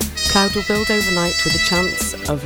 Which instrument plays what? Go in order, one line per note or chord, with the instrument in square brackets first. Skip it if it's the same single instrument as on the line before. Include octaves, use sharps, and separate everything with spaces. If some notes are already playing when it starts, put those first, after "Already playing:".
[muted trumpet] D#5
E5